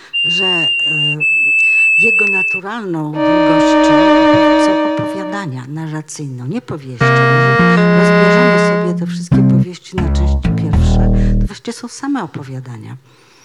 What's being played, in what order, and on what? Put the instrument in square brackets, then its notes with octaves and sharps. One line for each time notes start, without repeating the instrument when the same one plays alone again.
[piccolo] F7
E7
[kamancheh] D#4 D5
[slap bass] C3 [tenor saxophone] A#3
[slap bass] F3
[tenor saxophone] G#3
[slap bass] C3 G3 C4
[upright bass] C#2
A1
D#1